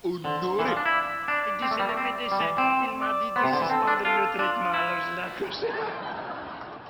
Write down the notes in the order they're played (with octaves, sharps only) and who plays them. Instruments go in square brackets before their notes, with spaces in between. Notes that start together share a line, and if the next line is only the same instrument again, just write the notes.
[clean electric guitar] D3 [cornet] C5
[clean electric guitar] E3 [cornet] D5
[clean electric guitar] F3
D4
E4
[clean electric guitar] D4 [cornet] D5
[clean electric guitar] C4 [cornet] D5
[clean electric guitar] A3
G3
A3
[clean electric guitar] C4 [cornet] D5
[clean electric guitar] G3
E3
C4
[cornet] D5
[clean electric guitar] B3 [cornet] C5
[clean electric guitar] C3
D3
E3
[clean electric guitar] C4 [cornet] A4
[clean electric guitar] D4
[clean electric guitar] F4 [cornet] A4
[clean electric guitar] D4 [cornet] F4
[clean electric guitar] E4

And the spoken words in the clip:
Honoré il dit, c'est le médecin. Il m'a dit de suspendre le traitement, alors je l'ai accroché.